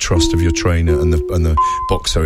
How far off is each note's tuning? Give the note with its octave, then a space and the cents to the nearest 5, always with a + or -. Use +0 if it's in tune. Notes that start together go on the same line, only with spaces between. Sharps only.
E4 +10
F#4 -30
C6 -30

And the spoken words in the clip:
trust of your trainer and the and the boxer,